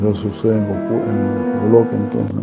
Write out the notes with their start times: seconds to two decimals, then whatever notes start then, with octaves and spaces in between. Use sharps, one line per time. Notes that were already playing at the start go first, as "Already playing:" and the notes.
Already playing: F#2 D#3 G3 A#3 E4
0.52 D#4
0.73 E4
0.86 E4
0.93 E3 A3 C#4 F4
1.08 B3
1.22 A#3
1.36 B3
1.46 A#3
1.57 B3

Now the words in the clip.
sea, sucede en, Goloka entonces.